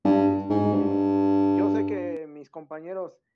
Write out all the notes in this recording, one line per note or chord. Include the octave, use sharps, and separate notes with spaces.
G2
G#2
G2